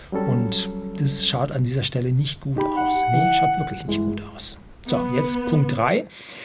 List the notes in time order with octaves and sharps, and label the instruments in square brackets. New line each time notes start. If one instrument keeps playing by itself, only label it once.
[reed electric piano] F#3 G3 C#4 A4
D#4 G4 B5
[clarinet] F#5
[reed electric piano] E3
G2 G#3 E4
[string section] B3